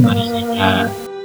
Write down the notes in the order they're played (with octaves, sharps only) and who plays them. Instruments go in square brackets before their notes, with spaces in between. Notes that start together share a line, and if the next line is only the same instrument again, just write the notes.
[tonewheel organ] A#3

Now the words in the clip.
mari kita